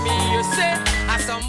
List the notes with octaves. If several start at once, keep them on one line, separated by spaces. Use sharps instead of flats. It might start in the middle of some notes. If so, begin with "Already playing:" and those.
Already playing: D3 B5
A#5
F#3
A#5
F#3
G#6
G#2 G#6
B6
G#2
A#6